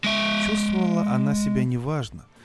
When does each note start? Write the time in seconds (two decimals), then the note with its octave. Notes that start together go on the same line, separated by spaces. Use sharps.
0.04 G#3 E5